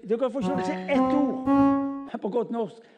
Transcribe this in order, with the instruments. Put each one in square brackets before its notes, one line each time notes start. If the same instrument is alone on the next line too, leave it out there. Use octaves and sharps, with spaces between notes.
[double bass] F#3
C4
C#4